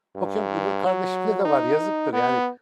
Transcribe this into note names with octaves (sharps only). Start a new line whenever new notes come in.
G2
F#3
D#4
B3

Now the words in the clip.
bakıyorum öbür kardeşimde de var. Yazıktır. Yani